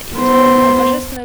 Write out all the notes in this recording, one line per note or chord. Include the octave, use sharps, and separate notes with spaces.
B3 C5